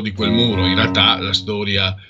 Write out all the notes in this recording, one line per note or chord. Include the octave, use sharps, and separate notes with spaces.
F2
F#2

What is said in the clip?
di quel muro. In realtà la storia